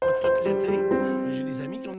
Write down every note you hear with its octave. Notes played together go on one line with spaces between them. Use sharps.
C5
C5
G3
G3
C4